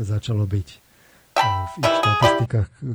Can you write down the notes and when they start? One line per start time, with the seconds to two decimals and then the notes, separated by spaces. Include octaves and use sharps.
1.36 E5 G5 A5 B5
1.83 D#3 E3 G3 E4
2.03 G#4
2.22 E4 G4 D5 B5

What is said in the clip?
začalo byť v ich štatistikách,